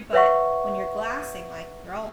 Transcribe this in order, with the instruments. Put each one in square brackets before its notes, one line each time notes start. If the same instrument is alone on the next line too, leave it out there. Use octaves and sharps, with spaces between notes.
[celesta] B4 C#5 E5 F#5 C#6